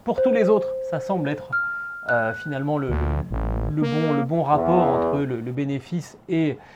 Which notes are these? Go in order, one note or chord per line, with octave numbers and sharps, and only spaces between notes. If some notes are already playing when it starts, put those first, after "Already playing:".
C5
F6
F#6
D2
A1
A#3
E2